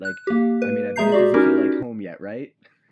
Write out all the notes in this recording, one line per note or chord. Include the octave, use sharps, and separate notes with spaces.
F#6
A#3 G4
B4
G#3 G#4 E5 A#5 G6 C7
F#4 G4 D5
C#4 D#4 E4 F#4 G4 A#4